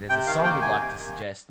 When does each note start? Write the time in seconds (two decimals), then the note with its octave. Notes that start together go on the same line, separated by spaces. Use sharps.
0.09 C3 G5
0.27 D#3 F5
0.44 A#3 G5
0.62 C3 G#5
0.79 C3
0.96 D#3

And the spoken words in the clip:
there's a song you'd like to suggest,